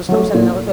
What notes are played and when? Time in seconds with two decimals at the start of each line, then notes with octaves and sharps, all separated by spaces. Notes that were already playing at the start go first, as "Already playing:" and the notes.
0.09 F#3 A3
0.34 A#2